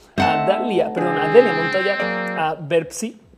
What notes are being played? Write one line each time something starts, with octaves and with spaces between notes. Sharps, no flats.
A3 C4 D#4 C5 E5 F#5 A5
C#2 C4 D4 G#4
F#3 A#3 G#4 D5